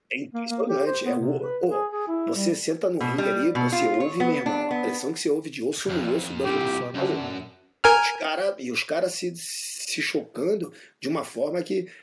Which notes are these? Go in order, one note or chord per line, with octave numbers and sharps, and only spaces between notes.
A#3
A#3
G4
C5
B3
C3
B4
G#4
G#4
E4
G3
B2
G3
B2
F4
C#5
B3
D4
B3
F2
C2 A#2 G4
F#2 D3
A#4 G#5 F6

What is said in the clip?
é impressionante, é o, o você senta no ringue ali, você ouve, meu irmão, a pressão que você ouve de osso Cara, no osso, dando. Só imaginando. Os cara, e os caras se, se chocando de uma forma que.